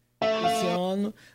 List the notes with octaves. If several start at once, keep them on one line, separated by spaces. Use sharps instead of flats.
A3 E5
F5